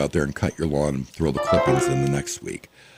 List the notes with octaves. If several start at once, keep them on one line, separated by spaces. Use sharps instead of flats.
D5
E5
C5
F#4
F4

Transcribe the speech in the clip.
out there and cut your lawn and throw the clippings in the next week